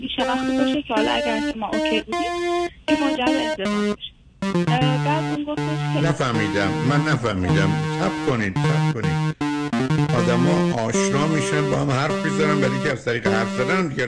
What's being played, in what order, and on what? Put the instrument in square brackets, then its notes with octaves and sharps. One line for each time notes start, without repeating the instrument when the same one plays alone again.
[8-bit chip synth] C4
D4
D#4
F4
D#4
D#4
G#3
G3
F3
D#3
D3
D3
D#3
D#3
D3
D#3
D#3
D3
A#2
C3
D#3
D3
D#3
F3
G3
G3
G3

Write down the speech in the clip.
این شناختی باشه که حالا اگر که ما اوکی بودیم این منجر به ازدواج بشه. بعد اون گفتش که نفهمیدم. من نفهمیدم. سب کنید سب کنید. آدما آشنا میشن با هم حرف می‌زنن برای که از طریق حرف زدن هم دیگر